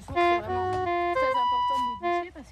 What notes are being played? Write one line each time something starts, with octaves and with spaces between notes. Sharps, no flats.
F4
F#4
F4
C5
B5
F4